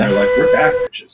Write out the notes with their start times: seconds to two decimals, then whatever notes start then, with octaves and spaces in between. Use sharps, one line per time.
0.09 B4